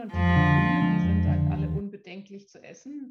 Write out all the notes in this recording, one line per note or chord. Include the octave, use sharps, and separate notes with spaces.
F2 F3
D3
D4
G#3
F2
D3
D#2